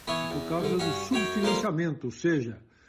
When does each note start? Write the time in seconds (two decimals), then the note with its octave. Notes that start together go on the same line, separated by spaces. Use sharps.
0.08 E3 B3 E4 C#5
0.31 E2
0.59 C2 D3
0.79 G2 C#4 F#4
1.13 F#2 C#5 G5
1.42 F2 F3 G3 A#3 C5 A#5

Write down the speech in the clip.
é por causa do subfinanciamento, ou seja,